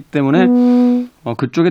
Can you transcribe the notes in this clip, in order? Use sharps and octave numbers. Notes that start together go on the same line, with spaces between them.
B3